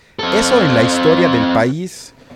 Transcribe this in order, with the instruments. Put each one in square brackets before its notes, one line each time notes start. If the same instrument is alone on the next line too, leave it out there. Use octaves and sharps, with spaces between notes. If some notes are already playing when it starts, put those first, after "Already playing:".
[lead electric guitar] C4 A4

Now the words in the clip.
Eso en la historia del país,